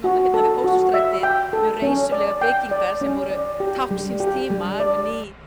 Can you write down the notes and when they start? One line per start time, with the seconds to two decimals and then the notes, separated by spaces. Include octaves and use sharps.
0.04 F#4
0.34 A4
0.64 F#4
0.94 E5
1.23 G5
1.53 A4
1.82 C#4
2.12 D5
2.41 G5
2.71 D5
3.01 C#4
3.30 D5
3.60 G4
3.91 G3
4.20 G4
4.50 G3
4.80 D5